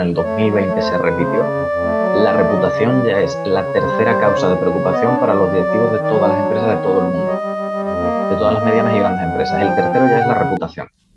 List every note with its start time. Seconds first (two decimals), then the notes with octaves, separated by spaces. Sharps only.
0.17 D5
0.23 A3 C#5
0.37 F#3
0.52 A3
0.67 A3
0.77 C#5
0.81 F2 C5
0.96 F2 B4
1.11 C#3
1.20 A3 C5
1.32 C#5
1.40 C#3 D5
1.55 F2
1.69 F2
1.83 A3
1.99 F#3
2.14 A3
2.28 A3
2.43 F#3 D#5
2.57 C#3 D5
2.72 C#3
2.87 G3 D5
3.01 C#3
3.11 D5
3.16 C#3 C#5
3.31 E3
3.46 C#3
3.60 C#3
3.75 C#3 C5
3.89 G3
4.05 G3
4.19 C#3
4.25 D5
4.33 C#3 C#5
4.48 E3
4.62 E3
4.77 C#3
4.92 B3 D#5
5.04 D4 D5
5.16 C#5
5.22 F#3
5.28 D5
5.36 D#3
5.51 F#3
5.66 F#3
5.80 D#3
5.95 D#3
6.04 D5
6.10 F#3 C#5
6.24 D4
6.39 F#3
6.54 B3
6.68 D#3
6.83 B3
6.98 F#3
7.12 F#3
7.27 G3 D#5
7.41 G3
7.56 G3
7.71 G3
7.85 F2 D#5
8.00 A#3
8.15 G3
8.30 F2
8.45 A#3
8.59 A#3
8.73 G3
8.89 A#3
9.03 F2 F#5
9.17 F2
9.32 G3
9.47 G3
9.62 F3 G5
9.77 F3
9.91 C4 G5
10.06 C#3
10.20 C#3 F#5
10.35 C#3